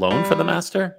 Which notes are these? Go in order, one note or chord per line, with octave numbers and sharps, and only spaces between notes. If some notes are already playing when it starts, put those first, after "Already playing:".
G3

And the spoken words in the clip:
loan for the master,